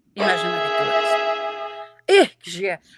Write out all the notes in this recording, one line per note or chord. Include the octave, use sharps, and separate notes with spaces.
G#4 E5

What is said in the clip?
imagine avec tout le reste. Et j'ai